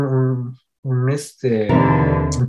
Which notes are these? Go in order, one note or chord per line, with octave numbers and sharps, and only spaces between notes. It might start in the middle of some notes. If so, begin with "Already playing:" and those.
D#2 B2 D3 E3 C4 A4 A#4